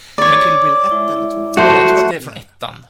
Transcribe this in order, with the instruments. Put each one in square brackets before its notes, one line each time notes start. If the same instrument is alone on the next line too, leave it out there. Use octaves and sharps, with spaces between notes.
[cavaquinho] C#5 D5
[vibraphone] G#3 E4 E5
[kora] A3 C5 [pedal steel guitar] F#4